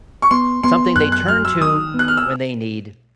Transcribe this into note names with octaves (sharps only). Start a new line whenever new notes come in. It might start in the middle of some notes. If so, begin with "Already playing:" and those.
C#6
B3 C6
B3 C6
F#2 F#6
F#6
F#3 F6
E6
D#3 D#6
B3
F#6
F6
E6